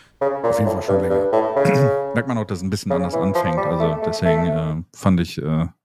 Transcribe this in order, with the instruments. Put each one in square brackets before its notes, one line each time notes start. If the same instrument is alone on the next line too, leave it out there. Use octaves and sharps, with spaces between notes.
[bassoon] C#3
A#2
A2
G2
G2
A2
C#3
C#3
E3
F3
G3
A3
A3
A3